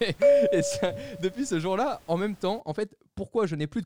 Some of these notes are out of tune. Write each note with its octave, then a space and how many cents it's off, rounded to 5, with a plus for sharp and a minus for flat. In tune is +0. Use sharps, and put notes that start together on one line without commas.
C#5 +45